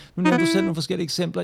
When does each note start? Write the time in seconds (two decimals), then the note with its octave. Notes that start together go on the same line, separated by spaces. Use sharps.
0.24 D#4
0.31 B3
0.38 E4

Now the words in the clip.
nu nævnte du selv nogle forskellige eksempler.